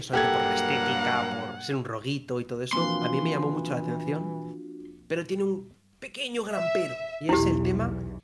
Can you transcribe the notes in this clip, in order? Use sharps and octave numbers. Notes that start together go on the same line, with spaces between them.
G2 F#3 A#3 G4 A4 F#5 G#6
E3 F3 A#3 C4 D4 F4 F#4 C6
E5
B1 E2 E4 G4